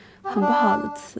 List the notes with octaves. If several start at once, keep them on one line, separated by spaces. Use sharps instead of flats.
G4
B3
G#4
D4